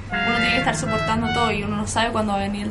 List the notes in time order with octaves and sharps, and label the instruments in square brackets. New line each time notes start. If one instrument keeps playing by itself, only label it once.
[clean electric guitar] F#3 G#3 [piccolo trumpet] F5
[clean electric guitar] F3 G3
D#3 F3
[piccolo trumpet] E5
F#5